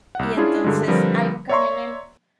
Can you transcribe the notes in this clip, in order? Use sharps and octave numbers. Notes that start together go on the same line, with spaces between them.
C2 F#5
C#4 D4 E4 F4 G#4
G2 D3 F#3 G#3
D3 F3 G3 C4 A#4 B4
C#5 D5 E5 A#5 C6 C#6